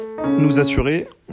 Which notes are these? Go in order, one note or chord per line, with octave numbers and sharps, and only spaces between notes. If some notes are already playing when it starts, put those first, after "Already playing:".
Already playing: A3
D#4
C#3 C#4